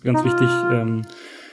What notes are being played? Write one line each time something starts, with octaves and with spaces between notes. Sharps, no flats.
D#4
F4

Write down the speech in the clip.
ganz wichtig, ähm,